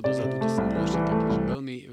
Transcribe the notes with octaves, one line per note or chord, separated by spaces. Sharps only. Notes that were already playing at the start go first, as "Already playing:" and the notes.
C3 D5
C3
A3
C2
E3
E3
A3
C2